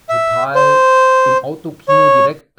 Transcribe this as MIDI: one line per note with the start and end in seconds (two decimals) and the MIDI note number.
0.09 0.43 76
0.55 1.37 72
1.88 2.25 73